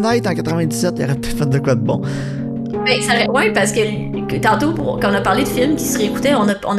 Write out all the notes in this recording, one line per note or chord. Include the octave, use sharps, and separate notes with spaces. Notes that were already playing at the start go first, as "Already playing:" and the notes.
Already playing: G4
A#2
A#3
A#2
A#3
A#3
A#3
A#3
A#3
C#3
C#3
G3
C#3
C#3
A#3
A#3
G#3 G#4
C#3
G#3
G#3
G#3
C#3
C#3
C#3
G#3 G4
B2
G#3
B2
G#3
G#3 B4
A#4
B2
G#4
G#3 G4
D#3 E4
G#3
C#4
G#3 B3
G#3
D#3 B3
A#3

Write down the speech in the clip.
Night en 97, il aurait peut-être fait de quoi de bon. Ben, ça ouais, parce que, que tantôt, pour- quand on a parlé de films qui se réécoutaient, on a, on